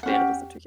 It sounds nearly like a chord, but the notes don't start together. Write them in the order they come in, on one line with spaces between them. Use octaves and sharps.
F#5 C#4 G4